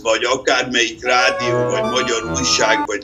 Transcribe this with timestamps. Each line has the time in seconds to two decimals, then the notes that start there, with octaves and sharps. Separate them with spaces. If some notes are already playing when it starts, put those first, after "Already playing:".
1.06 F#5
1.18 C#5
1.40 B2
1.71 A3
1.83 D6
2.00 F6
2.22 E2
2.36 D#6
2.59 D4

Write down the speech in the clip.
vagy akármelyik rádió, vagy magyar újság, vagy